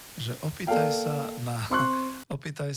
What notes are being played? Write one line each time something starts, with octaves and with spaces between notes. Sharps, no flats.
A#3 A4 A#4 D5 F5 G5
C4 C6 C#6 F#6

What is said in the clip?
že opýtaj sa na, opýtaj